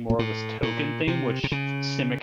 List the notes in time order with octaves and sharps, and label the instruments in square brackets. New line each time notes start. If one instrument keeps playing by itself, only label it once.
[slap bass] A#2
A2
A#2
C3
C3
C#3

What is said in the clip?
more of this token theme, which Simic